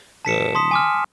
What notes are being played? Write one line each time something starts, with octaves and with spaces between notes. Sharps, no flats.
A5 B6 C#7 E7
A5 C6 D#6 B6
G#5 D6 F6